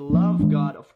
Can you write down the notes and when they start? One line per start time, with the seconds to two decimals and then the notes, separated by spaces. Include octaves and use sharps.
0.10 F3 A#3 D4
0.39 D#3 G#3 B3 D4